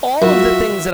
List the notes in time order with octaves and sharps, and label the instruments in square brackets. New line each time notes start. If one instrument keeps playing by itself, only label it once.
[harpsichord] F#2 [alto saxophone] F4 [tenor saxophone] F#4 [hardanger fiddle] E5